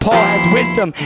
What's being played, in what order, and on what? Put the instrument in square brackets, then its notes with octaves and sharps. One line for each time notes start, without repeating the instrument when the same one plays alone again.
[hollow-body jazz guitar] D#2 F3 G4 [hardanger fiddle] E4 C6